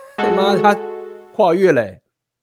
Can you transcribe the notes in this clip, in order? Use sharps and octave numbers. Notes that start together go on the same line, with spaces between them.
G#3 F#4 A4